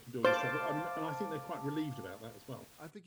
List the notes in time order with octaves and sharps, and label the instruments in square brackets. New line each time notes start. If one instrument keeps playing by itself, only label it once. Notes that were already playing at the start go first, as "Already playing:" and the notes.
[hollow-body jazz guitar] C5 [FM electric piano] F5 A5 D6